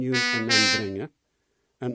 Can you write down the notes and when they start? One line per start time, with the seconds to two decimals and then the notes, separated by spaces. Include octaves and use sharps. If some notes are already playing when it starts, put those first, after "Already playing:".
0.13 B3
0.50 C4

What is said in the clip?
junt en brengen, en